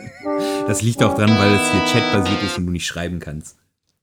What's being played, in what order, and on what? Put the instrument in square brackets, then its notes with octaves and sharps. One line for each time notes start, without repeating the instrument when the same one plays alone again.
[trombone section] D4 G4
E3 G3 C#4
[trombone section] D#3 B3 D#4 [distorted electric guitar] E4
[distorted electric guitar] F3